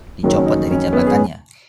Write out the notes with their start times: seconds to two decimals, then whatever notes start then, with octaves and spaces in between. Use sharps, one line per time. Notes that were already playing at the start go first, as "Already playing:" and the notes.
0.23 F#1 F#2 D#3 F#3
0.37 C#4
0.46 D#4
0.71 C#4
0.93 B3
1.07 G#4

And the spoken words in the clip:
dicopot dari jabatannya.